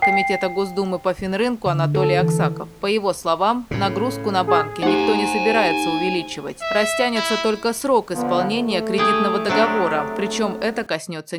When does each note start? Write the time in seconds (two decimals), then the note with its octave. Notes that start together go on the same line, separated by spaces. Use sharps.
0.02 G5 C7
1.66 D3
1.95 A4
2.19 E3
3.71 A2 C#3
4.47 G#4
4.83 A3 D#4 G4 C5 F#5 G#5
6.62 E5
7.15 E4
8.14 D3 F3 B3
8.54 A3
8.98 G4 G#4
9.49 C3 F#3 D4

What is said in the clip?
Комитета Госдумы по финрынку Анатолий Аксаков. По его словам, нагрузку на банки никто не собирается увеличивать. Растянется только срок исполнения кредитного договора, причем это коснется